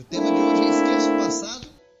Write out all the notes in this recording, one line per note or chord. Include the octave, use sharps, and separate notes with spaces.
A3 A#3 C4 D4 E4